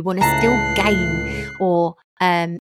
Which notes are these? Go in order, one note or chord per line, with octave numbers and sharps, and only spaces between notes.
C#2 A2 A5 A#5 F#6 C7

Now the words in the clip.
want to still gain or um,